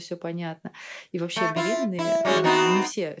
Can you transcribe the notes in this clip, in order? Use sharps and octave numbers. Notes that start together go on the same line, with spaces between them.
A3
E4 F4
E4
G3 G#3 C#4 F#4
B3 C4 D#4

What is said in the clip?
все понятно. И вообще беременные, э, не все